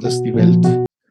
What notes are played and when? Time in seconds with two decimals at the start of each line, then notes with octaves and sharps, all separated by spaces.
0.05 B2 F#4
0.34 A#2 F3
0.64 B2 F#4